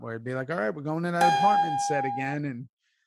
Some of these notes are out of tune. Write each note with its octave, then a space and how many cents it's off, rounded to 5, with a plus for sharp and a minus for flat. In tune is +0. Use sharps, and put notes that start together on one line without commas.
G#5 -45